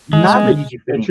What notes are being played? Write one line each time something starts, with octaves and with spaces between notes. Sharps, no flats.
G#3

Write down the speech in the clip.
nada de Impressionante. É diferente.